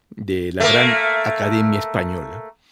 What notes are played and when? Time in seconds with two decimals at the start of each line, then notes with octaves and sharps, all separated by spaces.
0.60 A3 A#3